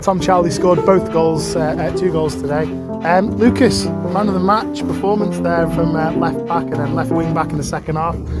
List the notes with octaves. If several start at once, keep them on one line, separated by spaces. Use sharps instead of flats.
D4
G3
E4
A4
A3
A3
E3
C3
E3
G4
F2
F2
F2
C3
A3
A3
G2
G2
G3
E3
F3
F2
G4
D4
F2
F2
F3
F2
E3
D4
A3
C3
A#3
C3
A#2
C4
E3
D4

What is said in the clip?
Tom Charlie scored both goals, uh, two goals today. Um, Lucas, man of the match performance there from uh, left back and then left wing back in the second half.